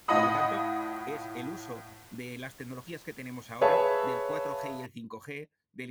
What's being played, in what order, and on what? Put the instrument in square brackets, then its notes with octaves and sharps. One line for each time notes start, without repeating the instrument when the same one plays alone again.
[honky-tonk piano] A2 F4 D#5 F#5 B5 D#6
[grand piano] G#4 B4 C#5 E5 F5 A5